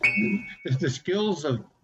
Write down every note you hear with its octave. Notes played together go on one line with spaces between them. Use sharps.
C#7 D#7 E7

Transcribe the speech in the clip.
the skills of